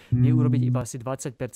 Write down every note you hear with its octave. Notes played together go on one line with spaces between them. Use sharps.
B2